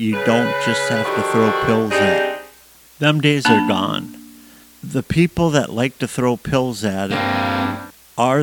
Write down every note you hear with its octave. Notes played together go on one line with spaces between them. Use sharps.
C#3 B4
D#3 F3 D4 F#4 G4 A4
G3 C4 D4 D#4 G4 G#4
A#3 D4 A5 B5
G2 A#3 C4